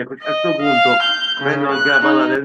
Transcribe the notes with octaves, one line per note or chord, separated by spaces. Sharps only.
D#5
F5
G6
C#3
F#6
D#4